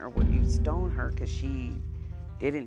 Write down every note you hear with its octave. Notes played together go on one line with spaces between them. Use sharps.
A1 D#2